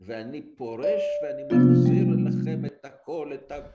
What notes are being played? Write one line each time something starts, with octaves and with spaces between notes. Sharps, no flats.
D5
C3 F3 A#3 B3 D4 F4
G3